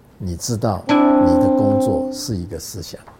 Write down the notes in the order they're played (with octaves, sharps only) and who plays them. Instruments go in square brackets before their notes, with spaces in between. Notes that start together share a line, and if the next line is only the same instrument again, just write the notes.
[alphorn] C4 [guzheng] D4 E4 G#5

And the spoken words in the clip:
你知道你的工作是一个思想。